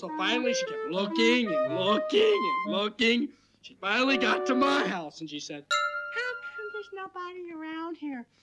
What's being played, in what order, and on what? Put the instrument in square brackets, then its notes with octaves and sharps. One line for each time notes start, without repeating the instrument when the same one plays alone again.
[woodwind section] D#4
D#4
C5
A4
G#3
E4
D#5
C3
D#5
D#5
C6
G#3
[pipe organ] F#4 D5
[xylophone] D5 E6 C7 [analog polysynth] F6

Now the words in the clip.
So finally, she kept looking and looking and looking. She finally got to my house and she said, How come there's nobody around here?